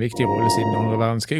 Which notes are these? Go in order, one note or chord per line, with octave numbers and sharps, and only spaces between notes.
G1 F#2 F4 A#5